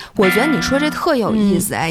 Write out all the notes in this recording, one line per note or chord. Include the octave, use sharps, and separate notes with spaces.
D3 F3 B3 D5 F5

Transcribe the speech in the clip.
我觉得你说这特有意思哎！